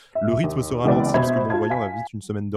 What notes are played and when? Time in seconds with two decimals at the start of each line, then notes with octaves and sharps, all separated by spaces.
0.15 E5
0.44 D#2
0.84 C#2 E3 G#3 A#3 B3 D5
1.14 B2 C5 E5 B5 G#6
1.50 F4 A5 G#6
1.70 F5 G#5 B6